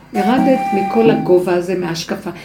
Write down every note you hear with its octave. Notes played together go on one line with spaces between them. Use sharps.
F#5
F#3 A3 D#4 G5
D#3 A3 C4 D#4 A4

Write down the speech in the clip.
ירדת מכל הגובה הזה מההשקפה.